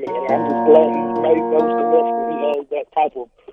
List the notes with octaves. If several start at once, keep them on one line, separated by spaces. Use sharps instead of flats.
F#3
A#2
A#2
A#3
F#3
A#2
A#2
A#3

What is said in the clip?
And, and I'm just glad he's made those connections. He has that type of